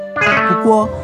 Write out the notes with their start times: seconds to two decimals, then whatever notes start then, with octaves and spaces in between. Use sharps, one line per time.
0.16 D4
0.21 G#4
0.26 G#3
0.32 C#4
0.37 A3